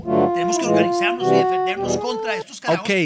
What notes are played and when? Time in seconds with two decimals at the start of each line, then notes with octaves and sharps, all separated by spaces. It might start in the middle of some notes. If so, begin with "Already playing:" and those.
0.05 G2 D3 F#3 A3 F4
0.53 E4
0.61 A2 E3 G#3 F4
1.19 C3 E3 G3 F#4
1.76 E2 B2 G3 G4
1.85 G#4
1.96 G#4
2.05 A4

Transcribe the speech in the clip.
tenemos que organizarnos y defendernos contra estos carajos Ok,